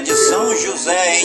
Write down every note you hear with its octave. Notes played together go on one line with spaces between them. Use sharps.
A4